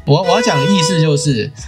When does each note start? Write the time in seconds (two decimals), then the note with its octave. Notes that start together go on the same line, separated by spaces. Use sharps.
0.25 B4